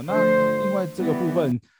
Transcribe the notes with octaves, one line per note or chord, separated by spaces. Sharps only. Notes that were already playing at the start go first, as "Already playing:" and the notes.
D3 F3 A3 C5
E3 G3 B3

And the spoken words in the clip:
那另外这个部分